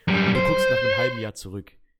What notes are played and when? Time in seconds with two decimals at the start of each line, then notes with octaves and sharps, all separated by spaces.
0.08 F#2 G3
0.35 C5